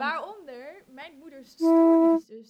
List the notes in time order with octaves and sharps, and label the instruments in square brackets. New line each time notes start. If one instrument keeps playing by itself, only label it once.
[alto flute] E4